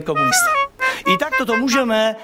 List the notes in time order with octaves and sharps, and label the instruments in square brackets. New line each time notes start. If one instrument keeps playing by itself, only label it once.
[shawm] D#5
F#5
F5
D#5
C#5
C5
C#5
C5
C5
C#4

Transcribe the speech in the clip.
komunista. I tak toto můžeme